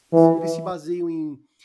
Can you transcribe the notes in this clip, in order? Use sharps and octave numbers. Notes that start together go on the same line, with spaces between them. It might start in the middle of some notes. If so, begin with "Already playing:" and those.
E3